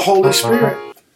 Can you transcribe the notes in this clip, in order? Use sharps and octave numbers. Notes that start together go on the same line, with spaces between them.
C#3 F4 A#4
A#2
G#4 C#5
C#3